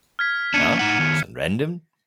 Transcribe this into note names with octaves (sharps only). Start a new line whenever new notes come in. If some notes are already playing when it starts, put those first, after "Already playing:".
F6 G#6 B6
A#3 C#4 D4 G#6 C#7 D#7
A2 D#4 F#5
D#3 B3